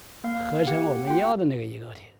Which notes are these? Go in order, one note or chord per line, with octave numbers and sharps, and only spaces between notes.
A#3 F5
G4 F#5
G5
F4 F#5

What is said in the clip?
合成我们要的那个异构体。